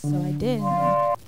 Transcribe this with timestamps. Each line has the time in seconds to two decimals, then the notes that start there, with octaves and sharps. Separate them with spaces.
0.04 D3
0.60 D5 F5 C6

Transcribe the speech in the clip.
So I did, and then